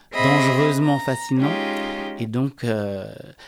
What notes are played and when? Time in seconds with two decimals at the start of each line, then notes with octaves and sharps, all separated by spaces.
0.13 C4 G#4 D#5 E5 B5
0.82 A#5
1.38 G#3 C#4 D#4 F4 G4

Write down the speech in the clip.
dangereusement fascinant. Et donc, euh,